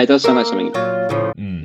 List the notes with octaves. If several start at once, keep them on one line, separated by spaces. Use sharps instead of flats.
A#3 A#4 E5
A#2 F#3 F4
A2 C#3 F3